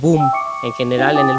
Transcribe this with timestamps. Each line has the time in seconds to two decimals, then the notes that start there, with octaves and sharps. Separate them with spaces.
0.16 G5 E6
0.32 E5 C#6 D6 C#7
0.97 D#4 F#4 F5 G5
1.15 E4 G5 G#5 D6 D#6 A6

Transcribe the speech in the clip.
boom en general en el